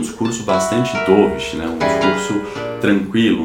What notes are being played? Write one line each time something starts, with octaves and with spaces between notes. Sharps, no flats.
A5
E4 F#4
A#4 E5
F#2 E3 G3 G#4 B4 D#5
B4 F5 G#5 A#5 C6
A#2 D4